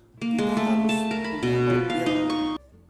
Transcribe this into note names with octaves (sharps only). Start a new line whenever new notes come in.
A#3
G#3
A3
A5
A#4
B5
B2
F3
F5
D#4
C#6